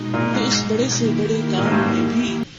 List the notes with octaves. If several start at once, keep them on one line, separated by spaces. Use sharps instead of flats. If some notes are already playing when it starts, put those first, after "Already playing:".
Already playing: B2 G#3 D#4
A#2
G#2
D#3 A#3 E4 G4
A#2
G#2
G2
G#2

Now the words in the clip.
تو اس بڑے سے بڑے کام میں بھی